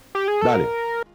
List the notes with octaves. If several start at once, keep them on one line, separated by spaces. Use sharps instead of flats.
G4
G#4
A4
A#4